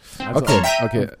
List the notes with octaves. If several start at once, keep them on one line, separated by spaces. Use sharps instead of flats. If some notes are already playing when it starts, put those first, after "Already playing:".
C4
C#5 A5 A#5 C6 F6
E5 G5 A#5 G6 B6 D#7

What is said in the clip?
Also okay, am, okay.